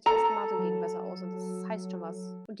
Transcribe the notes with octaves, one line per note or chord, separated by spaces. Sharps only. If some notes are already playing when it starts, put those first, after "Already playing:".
A4 A#5
F#3